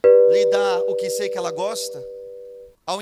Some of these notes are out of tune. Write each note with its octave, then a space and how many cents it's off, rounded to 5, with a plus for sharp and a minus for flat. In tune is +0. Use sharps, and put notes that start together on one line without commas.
G4 +0 B4 -15 D5 +0